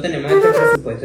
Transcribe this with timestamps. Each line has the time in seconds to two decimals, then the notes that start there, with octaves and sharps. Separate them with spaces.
0.28 G4
0.41 A4
0.53 D5
0.57 A#4